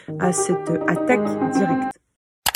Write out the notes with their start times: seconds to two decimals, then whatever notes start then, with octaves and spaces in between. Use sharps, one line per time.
0.08 D#3
0.23 G4
0.38 G4
0.52 G4
0.67 D#4
0.81 D#4
0.96 D#4
1.11 G#3
1.25 D#4
1.41 C4
1.55 C4
1.70 C4